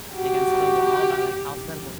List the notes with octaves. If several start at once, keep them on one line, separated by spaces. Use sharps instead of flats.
F#4 G4